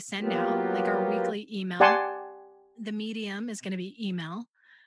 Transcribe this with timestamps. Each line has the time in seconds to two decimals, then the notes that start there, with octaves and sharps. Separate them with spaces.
0.20 F#3 A#3 B3 F4 G4
1.80 G4 D5 F#5 G#5 A5 C6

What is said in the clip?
send out, like our weekly email, the medium is going to be email,